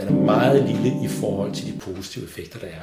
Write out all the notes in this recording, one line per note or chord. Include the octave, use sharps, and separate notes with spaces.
D3 D#3 F#3 G3 C4 D4